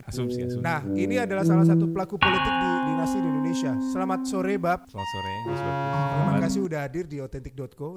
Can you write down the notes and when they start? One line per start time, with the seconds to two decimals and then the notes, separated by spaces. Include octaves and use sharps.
0.14 B2
0.84 G2
1.40 E3
2.22 C4 G#5 A#5 C#6 F#6
4.98 A#5
5.46 C#3 F4
5.93 D3 A#5 C#6
6.22 G3 C4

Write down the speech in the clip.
Asumsi, asumsi. Nah, ini adalah salah satu pelaku politik di dinasti di Indonesia. Selamat sore, Bab. Selamat sore, Mas Bagus. Apa Terima kabar? kasih udah hadir di authentic.co.